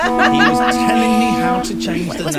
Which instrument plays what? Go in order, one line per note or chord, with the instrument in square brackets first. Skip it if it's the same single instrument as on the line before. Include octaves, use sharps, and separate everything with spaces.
[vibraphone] A#3 E4 [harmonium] B3